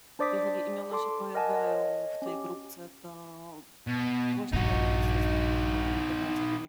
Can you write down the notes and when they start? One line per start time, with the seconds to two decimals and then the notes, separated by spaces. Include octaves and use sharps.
0.19 D4 C5 D5 D6 D#6 B6
0.91 A4 A5 C6 D6
1.35 A#4 D#5 F#5 G#5 A5
1.65 C#5 D#5
2.22 C#4 G4
3.87 B2
4.54 A#1 G2 D#4 F#4